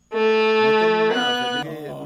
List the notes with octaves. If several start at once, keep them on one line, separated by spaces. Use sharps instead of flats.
A3
B3 F#6